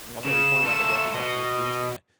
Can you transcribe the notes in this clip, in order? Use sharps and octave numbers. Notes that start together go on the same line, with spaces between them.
C#3 E7
A3 F4
B2 D#5